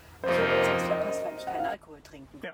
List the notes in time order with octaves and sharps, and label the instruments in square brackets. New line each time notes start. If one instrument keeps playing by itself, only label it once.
[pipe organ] F2 C3 F3 A#3 D#4 [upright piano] C5
[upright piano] A#4
C5
D#5
F#5
F5